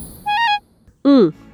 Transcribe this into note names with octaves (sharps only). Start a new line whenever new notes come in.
G#5
A#5
G#5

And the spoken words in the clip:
1. Um,